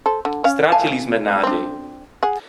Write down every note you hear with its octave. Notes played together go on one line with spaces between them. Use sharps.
A4 C5
D3
C#4 F5
F5 G#5 A5
C4 D4
G#4 F#5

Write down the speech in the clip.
Stratili sme nádej.